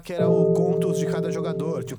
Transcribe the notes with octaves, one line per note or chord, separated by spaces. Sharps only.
B2 E3 F3 G4 A4 D#5